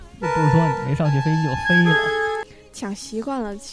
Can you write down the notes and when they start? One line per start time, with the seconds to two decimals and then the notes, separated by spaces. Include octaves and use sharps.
0.22 A#4 B4 A5
1.04 G#5 A5
1.65 G#6
1.85 G#4 A4 G#6